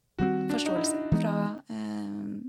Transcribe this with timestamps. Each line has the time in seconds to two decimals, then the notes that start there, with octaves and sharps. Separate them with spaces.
0.18 D#3 G3 C4 F#4
0.50 D4
0.66 D#4
0.76 E4
0.87 D#4
1.12 E3 G#3 B3 D#4